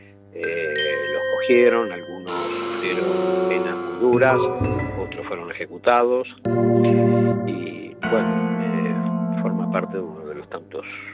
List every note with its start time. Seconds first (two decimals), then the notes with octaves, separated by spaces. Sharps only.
0.44 G6
0.76 C5 A#6 G7
2.29 F4 A4 A#4
2.92 F#3
4.12 B2 B3 D#7
4.29 F#4 G#4 B4 B5 D6
4.43 C5 F#5
4.60 B1 E7
4.76 D4 B6
6.45 A#2 G3 F4
8.03 F3 A3 A#3 F#5